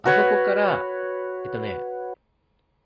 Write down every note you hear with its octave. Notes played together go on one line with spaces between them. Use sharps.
F#4 B4 C#5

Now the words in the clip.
あそこから、えっとね、